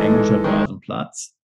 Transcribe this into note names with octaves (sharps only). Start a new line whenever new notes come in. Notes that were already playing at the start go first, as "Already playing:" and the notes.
Already playing: E3 G#3 D#4 A4
D#3 G#3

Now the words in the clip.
englischer Börsenplatz.